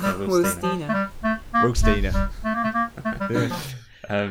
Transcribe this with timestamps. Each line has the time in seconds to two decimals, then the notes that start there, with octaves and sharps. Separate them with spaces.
0.03 G3
0.43 G3
0.63 F3
0.89 A3
0.93 G3
1.23 A3
1.54 A#3
1.83 A3
2.14 G3
2.44 A3
2.54 A#3
2.64 A3
2.74 A#3
3.05 A3
3.20 G3
3.35 G3
3.50 F3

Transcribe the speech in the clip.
yeah, Will Will Steiner. Steiner. Will Steiner.